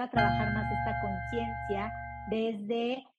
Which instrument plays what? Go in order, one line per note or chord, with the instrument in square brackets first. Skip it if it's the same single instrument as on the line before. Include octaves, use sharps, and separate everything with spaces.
[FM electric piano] C#2 A#2 F5 G#5 G6 C7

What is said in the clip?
a trabajar más esta conciencia desde